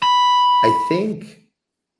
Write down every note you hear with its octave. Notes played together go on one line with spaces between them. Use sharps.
B5